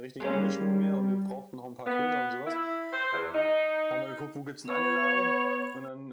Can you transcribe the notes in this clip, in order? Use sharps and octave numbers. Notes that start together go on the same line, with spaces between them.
G3 G#3 A#3 C#4
B3
E4
C5
E2
D#4
B3 C#5